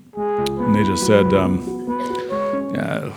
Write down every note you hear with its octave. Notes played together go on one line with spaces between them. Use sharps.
G#3 G#4
C#2
B3 B4
E4
F#3
C#2
B3
F#4
B3 B4
F#4
G#3 C#5
C#4